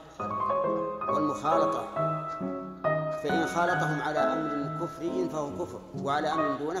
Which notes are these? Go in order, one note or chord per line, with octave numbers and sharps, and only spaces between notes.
G#2 D#6
C#6
C6
C#5 C#6
E3 G#3 C5 C6
D#6
G#2 C#5 C#6
D#6
E3 G#3 C#5 C#6
D#3 E5 E6
F#3 C#4
D#3 D#5 D#6
F#3 C#4 F#5 F#6
G#6
D#3 F#5 F#6
A3 C4 D#4 E5 E6
D#3
A3 C4 D#4
F#2
C#3 F#3
C#6
D#5 D#6